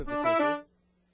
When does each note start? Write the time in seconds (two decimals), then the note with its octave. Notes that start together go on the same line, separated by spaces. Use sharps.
0.07 D4
0.23 E4
0.39 D4